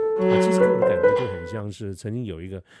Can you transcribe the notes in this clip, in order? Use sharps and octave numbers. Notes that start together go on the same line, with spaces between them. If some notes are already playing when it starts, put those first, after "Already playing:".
Already playing: A4
F#3
B4
C5
B4